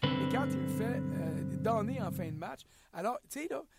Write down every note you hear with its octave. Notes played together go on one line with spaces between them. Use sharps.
B1 G2 D3 C4 B4